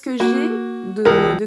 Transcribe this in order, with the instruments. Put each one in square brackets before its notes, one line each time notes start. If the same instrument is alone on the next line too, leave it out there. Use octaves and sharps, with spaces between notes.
[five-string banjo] A#3 [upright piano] F#4
[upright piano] E1 C#2 [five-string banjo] A#4